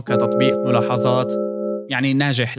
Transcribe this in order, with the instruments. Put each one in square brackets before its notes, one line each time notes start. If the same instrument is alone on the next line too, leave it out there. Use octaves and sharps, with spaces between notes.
[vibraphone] G#3 F4 G#4 C5 D5 E6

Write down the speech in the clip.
كتطبيق ملاحظات يعني ناجح